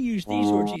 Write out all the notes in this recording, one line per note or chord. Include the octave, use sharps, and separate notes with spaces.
G#2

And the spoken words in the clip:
used these words. He